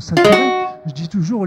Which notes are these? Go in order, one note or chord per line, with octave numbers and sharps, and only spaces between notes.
F4
G#3
F#4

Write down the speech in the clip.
saturées. Je dis toujours